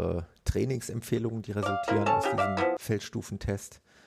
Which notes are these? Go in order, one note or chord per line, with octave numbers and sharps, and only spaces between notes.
D5 F5
A#3 E4 F4
C#4 A4 A5
C#3 G4
D5 E5 F5
F3 F#3 B3 E4